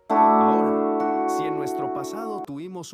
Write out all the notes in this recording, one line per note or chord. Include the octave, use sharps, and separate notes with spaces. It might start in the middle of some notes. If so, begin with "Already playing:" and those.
A3 D4 E4 F#4
F#4